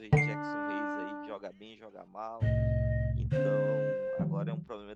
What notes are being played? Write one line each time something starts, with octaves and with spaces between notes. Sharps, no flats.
D3 D4 C7
C2 A2 D#5
D3 B3 C#4 C5
D#3 F3 G3